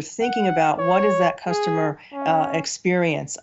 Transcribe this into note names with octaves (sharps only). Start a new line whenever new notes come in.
F#5
C#5
G#4
C#4